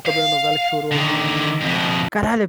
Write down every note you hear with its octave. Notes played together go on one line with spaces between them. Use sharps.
F5
D3 D#3
F2 B2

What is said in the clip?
o cabelo na novela e chorou ao vivo. Caralho,